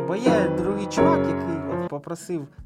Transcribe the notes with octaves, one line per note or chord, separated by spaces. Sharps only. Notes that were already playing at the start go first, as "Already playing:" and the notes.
Already playing: C#3 F3 A#4
F2 D#3 F#3 B4
F#2 C#3 F#3 A#4 C#5
F3